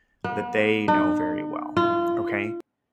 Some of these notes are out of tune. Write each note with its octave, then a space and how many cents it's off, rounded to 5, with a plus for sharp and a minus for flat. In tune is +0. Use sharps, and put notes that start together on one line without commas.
B3 -40
D#4 -45
F4 -30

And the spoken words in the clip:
that they know very well. Okay.